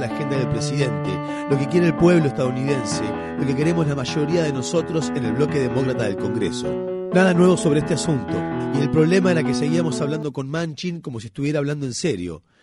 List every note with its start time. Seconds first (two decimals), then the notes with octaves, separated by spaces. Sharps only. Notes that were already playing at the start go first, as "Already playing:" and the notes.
Already playing: A2
0.10 D4
0.35 D3
0.57 D3
0.81 D4
1.04 D4
1.28 D4
1.51 A2
1.75 D4
1.98 A2
2.21 A2
2.45 A2
2.68 D4
2.91 E2
3.14 B3
3.38 E2
3.61 E2
3.84 E2
4.08 E2
4.30 E2
4.54 E2
4.78 E2
5.02 B3
5.24 E2
5.48 E2
5.71 B2
5.94 F#3
6.18 B2
6.42 B2
6.64 F#3
6.87 F#3
7.12 A3
7.34 E2
7.58 A3
7.81 E2
8.05 E2
8.28 E3
8.51 B2
8.75 B3
8.98 B3
9.22 B2
9.45 B3
9.68 B2
9.92 A3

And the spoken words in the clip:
la agenda del presidente, lo que quiere el pueblo estadounidense, lo que queremos la mayoría de nosotros en el bloque demócrata del Congreso. Nada nuevo sobre este asunto. Y el problema era que seguíamos hablando con Manchin como si estuviera hablando en serio.